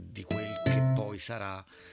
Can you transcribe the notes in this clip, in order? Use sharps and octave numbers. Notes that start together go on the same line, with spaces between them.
E5
C3